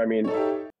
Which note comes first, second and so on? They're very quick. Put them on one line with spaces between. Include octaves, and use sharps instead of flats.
C#5 A4 D#4 E5 G4